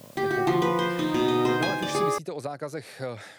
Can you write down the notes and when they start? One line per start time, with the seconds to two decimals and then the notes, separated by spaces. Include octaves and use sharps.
0.17 G4
0.31 F#4
0.47 F3
0.62 B4
0.79 C5
0.99 D#4
1.14 B2
1.28 D#5
1.45 C5
1.62 G#5
1.82 D5
1.95 G#4